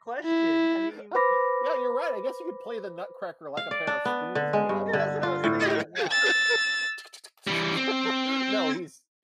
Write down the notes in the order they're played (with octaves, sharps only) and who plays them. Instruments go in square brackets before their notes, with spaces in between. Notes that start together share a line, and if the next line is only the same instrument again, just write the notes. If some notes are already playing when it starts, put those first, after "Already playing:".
[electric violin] E4
[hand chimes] B4 C5 B5 D6 A#6
[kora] F5
D5
D4
B3
D3
G#3
G2
D3
F4
A2
D#5
[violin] E6 A6
[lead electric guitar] E3 G3
C4